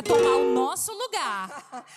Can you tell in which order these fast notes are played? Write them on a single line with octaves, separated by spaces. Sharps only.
G#4 A#4 G#5 F#4 A5